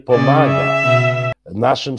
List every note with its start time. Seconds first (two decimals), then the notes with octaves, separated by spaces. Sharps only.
0.11 C#3 D5
0.47 E5
0.83 B2